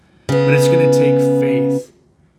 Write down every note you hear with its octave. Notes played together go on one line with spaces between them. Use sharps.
C#3 B3